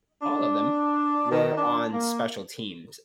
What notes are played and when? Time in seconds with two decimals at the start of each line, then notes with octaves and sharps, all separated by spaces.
0.22 D4
1.31 D#3
1.58 D4
1.92 A#3